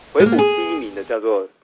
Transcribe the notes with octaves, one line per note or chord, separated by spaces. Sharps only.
G#3
A#3
B3
G#4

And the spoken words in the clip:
回补第一名的叫做